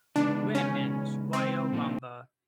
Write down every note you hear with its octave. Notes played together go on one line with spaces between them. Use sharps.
C#3 E3 G#3 B3 D4 D#4
C#4
C4
A#2 F3 A#3 D#4